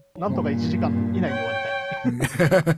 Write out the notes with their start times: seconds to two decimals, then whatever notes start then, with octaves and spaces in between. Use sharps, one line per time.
0.24 G2 A#2
1.30 C#5 G5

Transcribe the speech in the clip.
なんとか1時間以内に終わりたい。